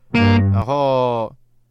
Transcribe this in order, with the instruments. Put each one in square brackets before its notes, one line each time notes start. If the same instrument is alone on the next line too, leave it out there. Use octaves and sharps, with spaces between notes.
[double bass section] G2 [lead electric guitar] A#3